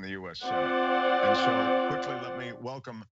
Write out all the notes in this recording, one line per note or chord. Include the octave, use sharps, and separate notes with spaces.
C4 F4 C5 D5 F#5